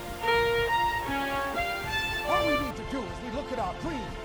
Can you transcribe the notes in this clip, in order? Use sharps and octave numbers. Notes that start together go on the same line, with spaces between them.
A#4
A#5
C#4
F5
A5
D5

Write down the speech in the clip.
All we need to do is we look at our dream